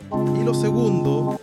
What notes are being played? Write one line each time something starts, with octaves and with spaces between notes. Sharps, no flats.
C#3 G#3 C4 D4 F4